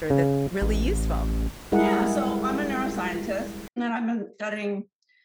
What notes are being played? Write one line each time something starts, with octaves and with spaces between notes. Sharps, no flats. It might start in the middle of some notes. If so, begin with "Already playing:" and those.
C#3
A1
G3 G#3 E4 G#4 A#4 F#5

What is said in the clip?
or that really useful? Yeah, so I'm a neuroscientist and I've been studying